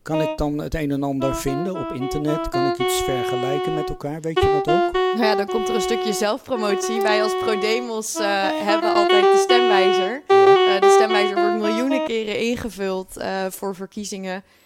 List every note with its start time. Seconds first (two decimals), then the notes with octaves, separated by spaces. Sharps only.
0.13 D#4
1.20 E4
1.47 F4
1.74 E4
2.00 F#4
2.27 E4
2.53 F4
2.80 F#4
4.37 F#4
4.41 G4
4.68 F4
4.94 F#4
5.22 G4
5.49 F#4
6.55 F#4
6.69 F#4
6.82 F#4
6.95 G4
7.09 F#4
8.15 E4
8.43 D#4
8.68 E4
8.82 F4
8.95 F4
9.09 F#4
9.22 G4
9.50 F#4
10.30 G4
10.46 G4
10.56 F#4
10.82 G4
11.10 F#4
11.37 F4
11.63 E4
11.90 D#4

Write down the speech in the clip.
Kan ik dan het een en ander vinden op internet? Kan ik iets vergelijken met elkaar? Weet je dat ook? Nou ja, dan komt er een stukje zelfpromotie. Wij als ProDemos uh, hebben altijd de stemwijzer. Ja. Uh, de stemwijzer wordt miljoenen keren ingevuld uh, voor verkiezingen.